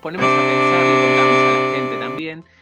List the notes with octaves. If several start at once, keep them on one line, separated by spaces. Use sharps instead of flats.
C3 D4 D5